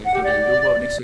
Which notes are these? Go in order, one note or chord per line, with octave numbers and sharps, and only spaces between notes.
F#5
G4
D5